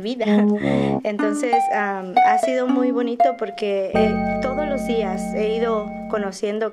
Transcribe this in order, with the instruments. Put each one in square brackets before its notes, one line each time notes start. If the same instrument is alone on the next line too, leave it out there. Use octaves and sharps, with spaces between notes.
[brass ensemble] G#3
C#2
[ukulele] D4
G5
F#5
E5
C#4
F5
[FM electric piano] G1 F#3 A3 D#5 G5 C#7